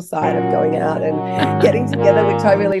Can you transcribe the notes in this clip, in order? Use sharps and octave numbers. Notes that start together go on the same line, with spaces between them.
A#2 F#3 C#4 F4 F#4 A#4
G#3
F#3
G#2 D#3 G#3 C#4
A#2
F3 G#3 D#4 G#4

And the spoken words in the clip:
side of going out and getting together, which I really